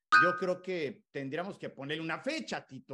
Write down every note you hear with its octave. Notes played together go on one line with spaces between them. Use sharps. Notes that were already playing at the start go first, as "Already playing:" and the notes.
D#6 F#6 G6 D#7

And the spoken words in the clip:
yo creo que tendríamos que ponerle una fecha, Tito.